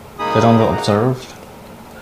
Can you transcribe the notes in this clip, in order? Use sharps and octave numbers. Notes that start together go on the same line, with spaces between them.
A#3 D#4 G#4 B5 D#6
A#5 D6
F#5 A#5
D#5 F#5